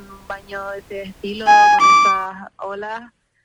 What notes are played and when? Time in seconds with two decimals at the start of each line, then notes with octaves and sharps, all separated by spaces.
1.47 G#5
1.80 D6